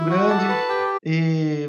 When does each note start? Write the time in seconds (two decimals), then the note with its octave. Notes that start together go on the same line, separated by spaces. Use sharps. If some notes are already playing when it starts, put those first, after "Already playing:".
Already playing: E4
0.10 F#4 F#5
0.29 G4 A5
0.39 A4
0.49 B4
0.69 G4 G5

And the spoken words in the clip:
grande e